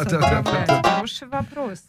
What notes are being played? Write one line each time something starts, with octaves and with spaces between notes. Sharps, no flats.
C#5 E5 F5 G#5
F#3 D#4
E4 F5 G5
G3 G#3 C4 C#4 G4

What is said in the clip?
отправлять? Да, да, да, Хороший вопрос.